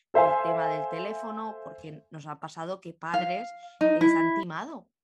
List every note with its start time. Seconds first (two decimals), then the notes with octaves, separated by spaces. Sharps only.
0.14 A4 C5 E5 F5 G#5
3.14 F5
3.81 D#4
4.01 E4